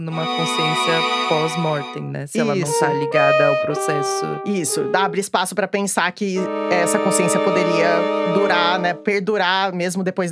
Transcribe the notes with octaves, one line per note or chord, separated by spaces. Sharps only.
A3 B3 F#4 B5 D#6 D7
A#4
D#5
G4
G#4
G#3 D#4 A4 D5